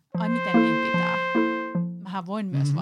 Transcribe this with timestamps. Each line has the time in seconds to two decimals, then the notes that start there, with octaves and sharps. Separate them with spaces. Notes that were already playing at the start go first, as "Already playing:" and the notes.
0.14 F3 C5
0.54 A#3 E4 A4
0.94 F3
1.35 A#3 E4 A4
1.75 F3